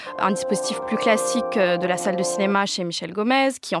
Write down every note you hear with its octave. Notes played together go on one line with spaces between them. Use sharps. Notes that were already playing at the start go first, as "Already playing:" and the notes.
D3 C5
F3 C4
D3
G4
F3 C4 A#4
C5
D3 D5
F3 C4 D5
D3
F3 C4
D3
F3 C4
D3 C5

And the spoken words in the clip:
un dispositif plus classique euh, de la salle de cinéma chez Michel Gomez, qui en